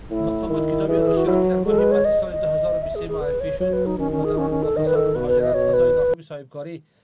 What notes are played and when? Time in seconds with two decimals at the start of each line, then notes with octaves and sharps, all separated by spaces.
0.10 A2 E4
0.49 D#3
0.88 E3 G#4
0.98 A4
1.07 G#4
1.17 F#4
1.27 F#3 E4
1.66 G#3 A4
1.79 B4
1.91 C#5
2.05 D#5
2.31 D#5
2.82 E5
2.95 G#4
3.09 G#4
3.21 B4
3.40 C#5
3.60 F#3 C#5
3.73 B4
3.86 D#4
3.99 D#3 C#4
4.12 C#4
4.25 G#4
4.37 C#4
4.51 C#4
4.63 A4
4.76 D#3 D#5
4.87 B4
4.95 A4
5.15 B2 B4
5.28 B4
5.41 D#5
5.54 B2 C#5
5.74 B4